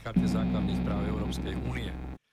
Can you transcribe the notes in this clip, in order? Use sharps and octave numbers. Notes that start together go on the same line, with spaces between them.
C2 F3 F#3 B3